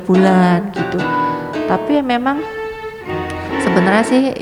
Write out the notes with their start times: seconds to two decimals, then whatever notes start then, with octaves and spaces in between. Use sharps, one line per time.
0.14 G2 F#3 A3 C#4 D4 F4
0.76 B2 F3 F#3 G4
0.98 B2 D#3 E3 B3 D4
1.53 A#2 A3 D#4
2.36 A4
3.05 F2 D#3 D#4 F#4
3.47 C4 C#4 E4 F#4 A4 A#4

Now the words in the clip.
bulan gitu. Tapi ya memang sebenarnya sih